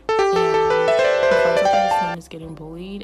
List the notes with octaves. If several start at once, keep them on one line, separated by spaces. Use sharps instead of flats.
A4
G4
A4
A4
B4
E5
C5
D5
C5
B4
C5
D5
G5
F5
A5